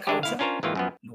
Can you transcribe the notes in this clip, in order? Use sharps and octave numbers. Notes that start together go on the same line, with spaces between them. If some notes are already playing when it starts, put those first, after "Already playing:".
G#3 D4 G4
D2 E4 F5
C#4 D4 F4 A#4 C5 C#5
G#1 D#3 E3 A#3 F4
F#2 F3 B3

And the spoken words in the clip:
causa lo